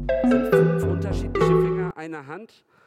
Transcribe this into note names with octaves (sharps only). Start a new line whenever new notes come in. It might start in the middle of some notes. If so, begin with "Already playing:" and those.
Already playing: G1
C5 E5
B3
A4 C5
E3 G4 B4
F#2
G1
G4
E3 F#4 A4